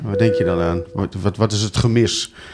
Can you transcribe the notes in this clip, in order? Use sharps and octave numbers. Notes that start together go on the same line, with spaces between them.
B4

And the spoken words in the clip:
Wat denk je dan aan? Wat, wat, wat is het gemis?